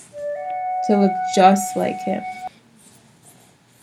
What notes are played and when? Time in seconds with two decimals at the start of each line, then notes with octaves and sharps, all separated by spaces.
0.13 D5
0.35 F#5
1.69 F#5